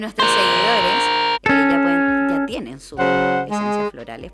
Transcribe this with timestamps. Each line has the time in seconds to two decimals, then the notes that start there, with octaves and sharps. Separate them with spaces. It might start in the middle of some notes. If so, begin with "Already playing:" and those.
0.19 A#4 C5
1.46 C#4 A4
2.99 C#3 F#3 C5 F#5
3.50 G#3